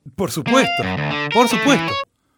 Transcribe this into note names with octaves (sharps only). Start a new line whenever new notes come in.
A#3
F5
F#2
D2
D3
A#4
A3
E3
C#5